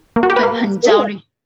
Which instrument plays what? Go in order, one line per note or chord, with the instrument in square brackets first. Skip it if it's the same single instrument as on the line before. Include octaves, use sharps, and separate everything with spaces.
[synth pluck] A#3
F#4
G4
B4
A#3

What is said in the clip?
对，很焦虑。